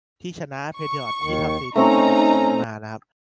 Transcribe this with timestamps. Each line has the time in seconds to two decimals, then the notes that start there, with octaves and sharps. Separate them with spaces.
0.78 C#6
1.22 D#2 D#3
1.76 A3 C4 C#4 D#4 A#5 C#6